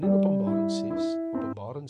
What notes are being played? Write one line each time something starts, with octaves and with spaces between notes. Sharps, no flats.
G3
E4
E4
C4